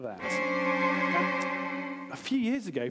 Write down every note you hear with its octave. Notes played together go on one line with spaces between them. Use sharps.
F#3 C#4 D4 C5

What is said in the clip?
that. Um, a few years ago,